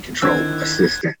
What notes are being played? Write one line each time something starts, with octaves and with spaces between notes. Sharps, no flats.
D3 D#3 C4 E4 E6 F#6 G#6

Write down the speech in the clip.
control assistant.